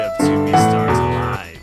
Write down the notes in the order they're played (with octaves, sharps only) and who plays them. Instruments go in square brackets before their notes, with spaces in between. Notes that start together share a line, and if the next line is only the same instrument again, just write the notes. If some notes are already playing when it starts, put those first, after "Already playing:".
Already playing: [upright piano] E5
G2 D3
A2 E3 F#5
E2 B2